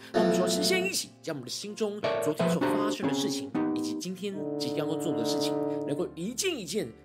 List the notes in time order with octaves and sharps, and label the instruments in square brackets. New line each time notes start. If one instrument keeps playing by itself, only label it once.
[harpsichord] B1 B2 E3 F3 A3
[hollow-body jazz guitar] A4 A#4 C#5 D5 E5
F3 G#4 A4 B4 C5 E5
D4 F#4 G4 A4 C5 A#5
C4 C#4 G#4
B3 D#4 G4
[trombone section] D3 D#4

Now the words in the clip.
让我们首先先一起将我们的心中昨天所发生的事情，以及今天即将要做的事情，能够一件一件。